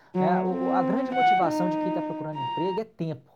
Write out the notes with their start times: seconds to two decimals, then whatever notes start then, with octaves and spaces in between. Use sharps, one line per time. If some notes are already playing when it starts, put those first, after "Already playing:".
0.15 F#3
0.50 C4
1.15 F#5
1.45 D#4
2.35 A#5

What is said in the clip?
Né? O, a grande motivação de quem está procurando emprego é tempo.